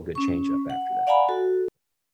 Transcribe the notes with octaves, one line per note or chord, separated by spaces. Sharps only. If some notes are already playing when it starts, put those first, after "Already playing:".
C#4 C#6
F#5
D5 F5 F#5 G#5 A#5 B5
F#4 A4